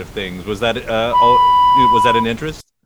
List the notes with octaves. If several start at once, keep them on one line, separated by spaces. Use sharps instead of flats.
B5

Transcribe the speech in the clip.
of things was that uh all, was that an interest